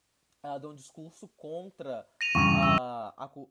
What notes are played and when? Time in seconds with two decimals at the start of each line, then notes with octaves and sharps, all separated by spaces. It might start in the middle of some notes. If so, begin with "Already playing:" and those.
2.21 A#6 D#7 F7
2.35 E2 G2 C#3 C#6 D#7
2.63 E6